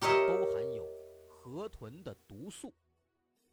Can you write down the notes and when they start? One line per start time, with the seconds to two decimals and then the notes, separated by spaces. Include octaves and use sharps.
0.01 G4 A#4 C#5 D#5 E5